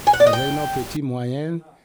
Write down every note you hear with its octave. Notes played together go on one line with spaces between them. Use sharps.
G#5
F#5
D5
D#5
G5